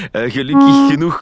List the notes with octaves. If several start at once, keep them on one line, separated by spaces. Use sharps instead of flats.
C#4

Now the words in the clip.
gelukkig genoeg